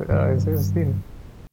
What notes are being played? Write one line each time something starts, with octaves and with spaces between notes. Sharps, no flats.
G2 D#3